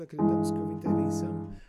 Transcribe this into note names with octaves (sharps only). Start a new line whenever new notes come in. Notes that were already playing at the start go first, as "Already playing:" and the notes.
G2 E3 G#3
G2 E3 G#3